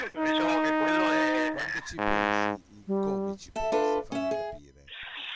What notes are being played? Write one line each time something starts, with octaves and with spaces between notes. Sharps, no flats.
D#4
G#2
G3
A4 E5
D4 F4 A4 B4
C#4 E5
G#4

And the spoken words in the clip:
diciamo che quello è... Quando ci pensi, come ci pensi? Fammi capire.